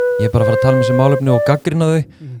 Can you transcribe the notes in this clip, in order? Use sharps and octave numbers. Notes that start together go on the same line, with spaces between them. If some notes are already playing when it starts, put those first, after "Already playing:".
Already playing: B4
C5
D5